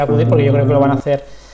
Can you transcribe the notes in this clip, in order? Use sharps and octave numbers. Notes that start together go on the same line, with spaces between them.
A#2
C3
A#2
C3
C3
C#3
C3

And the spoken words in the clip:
acudir, porque yo creo que lo van a hacer